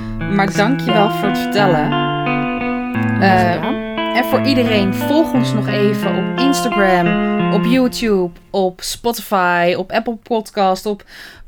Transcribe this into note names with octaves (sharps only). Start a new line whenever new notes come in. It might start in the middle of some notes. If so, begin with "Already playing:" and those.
Already playing: A2
E3
E3
F4
B3
D3
F4
B3
B3
A2
A3
A3
E4
A2
B3
D4
C3
G#3
F3
F4
F4
G#3
F3